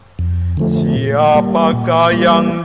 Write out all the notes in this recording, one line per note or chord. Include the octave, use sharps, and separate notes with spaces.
F2
D3 F3 A3
A#2
G3 A#3
A#2
G3 A#3